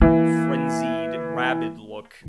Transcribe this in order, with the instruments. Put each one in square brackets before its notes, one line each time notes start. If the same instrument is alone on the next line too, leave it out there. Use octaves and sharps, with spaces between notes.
[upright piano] E3 [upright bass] A#3